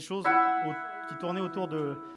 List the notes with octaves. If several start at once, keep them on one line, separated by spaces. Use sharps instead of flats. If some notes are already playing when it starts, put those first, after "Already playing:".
E4 E5 F#5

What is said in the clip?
choses au- qui tournaient autour de,